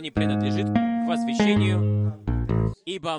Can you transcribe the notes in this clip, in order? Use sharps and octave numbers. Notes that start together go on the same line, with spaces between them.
G#2
A#3
G#3
G#2
A#1
A1